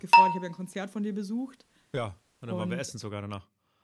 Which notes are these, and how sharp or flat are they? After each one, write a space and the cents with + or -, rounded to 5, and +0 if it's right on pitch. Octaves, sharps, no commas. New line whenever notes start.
A#5 +10